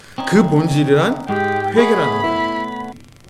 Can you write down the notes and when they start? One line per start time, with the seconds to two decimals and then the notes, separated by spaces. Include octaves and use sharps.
0.18 C4 C#4 D#4
1.29 G#2 G#3 G4 G5
1.78 A3 B3 G#4 C#5 B5
2.23 E4